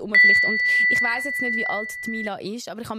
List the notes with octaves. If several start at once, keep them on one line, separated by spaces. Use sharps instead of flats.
B6